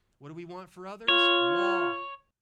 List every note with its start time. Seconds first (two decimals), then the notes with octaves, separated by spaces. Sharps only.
1.08 F4 C#5